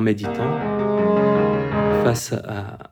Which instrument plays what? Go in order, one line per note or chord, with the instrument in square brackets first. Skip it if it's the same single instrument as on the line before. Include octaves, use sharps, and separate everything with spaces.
[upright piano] C2 [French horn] A#3
[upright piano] C3
[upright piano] E2 [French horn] G#3
[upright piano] C3
F#2
C#3
D#2
C#3
[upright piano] E1 [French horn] G#3
[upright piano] D#2